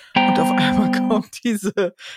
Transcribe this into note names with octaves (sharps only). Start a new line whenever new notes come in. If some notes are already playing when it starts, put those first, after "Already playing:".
G3 B3 C5 G5 A#5